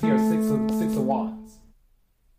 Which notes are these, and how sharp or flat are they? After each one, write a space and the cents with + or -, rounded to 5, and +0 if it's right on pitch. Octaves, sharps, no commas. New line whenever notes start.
A3 -15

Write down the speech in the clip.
here, six of six of wands.